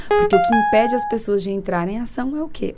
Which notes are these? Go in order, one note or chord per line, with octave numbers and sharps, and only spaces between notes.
G#4
F5
G#5